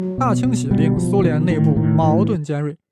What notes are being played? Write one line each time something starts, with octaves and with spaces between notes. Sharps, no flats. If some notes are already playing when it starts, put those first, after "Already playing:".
Already playing: F#3
B2
B2
B2 G3
B2 F3
E3
B2 D#3
A2 D#3
A2 D#3
A2 E3